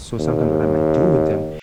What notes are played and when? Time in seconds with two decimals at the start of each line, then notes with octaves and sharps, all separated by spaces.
0.19 D#2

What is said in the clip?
So sometimes what I might do with them